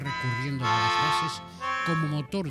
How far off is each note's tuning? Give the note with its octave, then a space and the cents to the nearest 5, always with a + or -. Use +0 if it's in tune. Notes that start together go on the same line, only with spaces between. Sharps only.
D#3 +45 B5 +25
F3 +0 A4 +0 C#6 +0
C4 +0 C#5 +0